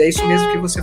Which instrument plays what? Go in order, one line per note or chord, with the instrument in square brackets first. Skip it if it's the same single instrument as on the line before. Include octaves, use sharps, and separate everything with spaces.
[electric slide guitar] G#4